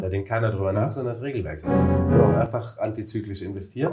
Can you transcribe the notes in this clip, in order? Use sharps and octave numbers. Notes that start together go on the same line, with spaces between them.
F1 C#3 F#3 G3 B3 C#4
C#3 E3 G#3 B3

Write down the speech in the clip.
Da denkt keiner drüber nach, sondern das Regelwerk sagt das. Genau. Und einfach antizyklisch investieren.